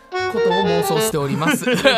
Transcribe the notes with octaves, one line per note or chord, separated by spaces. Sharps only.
F#4
A#4
A5
G#3
G4
A3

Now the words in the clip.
ことを妄想しております。